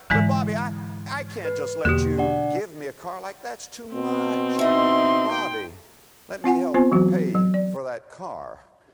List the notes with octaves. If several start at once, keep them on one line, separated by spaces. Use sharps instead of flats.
G#2 D3 E3 G#3 E4
B4
E2 B2 D3 A#3 F#4 G4
D4 D5 F#5
B2 C4
D#4 E4 D#5 C6
G5
C4 F4 F#5 G#5
B3 C4 F4 C5 G#5
E3 F#3 F#4
F#3
D5